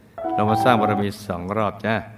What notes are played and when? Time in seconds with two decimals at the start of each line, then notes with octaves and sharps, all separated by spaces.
0.18 E5
0.24 E4 F#5
0.42 A2
0.48 G5
0.59 G3 G5
0.71 C#4 F#5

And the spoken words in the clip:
เรามาสร้างบารมีสองรอบจ้ะ